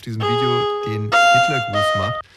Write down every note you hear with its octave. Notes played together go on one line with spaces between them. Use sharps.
G#4
F5
D#5